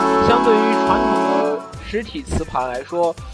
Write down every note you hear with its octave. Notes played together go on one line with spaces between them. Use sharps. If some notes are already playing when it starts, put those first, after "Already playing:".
Already playing: F#3 A3 C#4 E4 A4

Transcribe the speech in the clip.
相对于传统的实体磁盘来说，